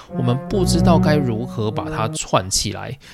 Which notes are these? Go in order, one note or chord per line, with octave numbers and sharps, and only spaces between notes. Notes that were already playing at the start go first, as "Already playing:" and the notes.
F3
B1 A#2 F#3
D#3